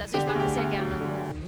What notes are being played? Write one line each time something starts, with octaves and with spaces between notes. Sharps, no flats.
D3 G4
G#4
D2 G4
D2
F#3
D3